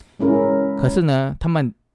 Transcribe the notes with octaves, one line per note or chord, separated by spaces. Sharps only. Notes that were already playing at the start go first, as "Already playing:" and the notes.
G#3 C#4 E4 A#4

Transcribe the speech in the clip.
可是呢，他们